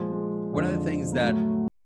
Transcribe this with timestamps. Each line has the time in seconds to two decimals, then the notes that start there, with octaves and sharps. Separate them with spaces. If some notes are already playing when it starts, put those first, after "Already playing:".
Already playing: A#2 F3 G#3
0.12 G#3
0.53 F2 D3 F3
1.12 A#3
1.23 A2 F#3 A3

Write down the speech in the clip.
one of the things that